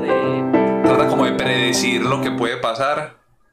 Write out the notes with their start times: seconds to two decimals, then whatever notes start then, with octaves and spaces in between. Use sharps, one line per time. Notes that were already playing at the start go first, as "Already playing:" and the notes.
Already playing: C3 E3 G3 A4
0.08 G4 C5
0.24 C3
0.53 G3 E4 A4
0.84 C3 E4 A4
1.14 G3
1.45 C3
1.74 G3
2.06 C3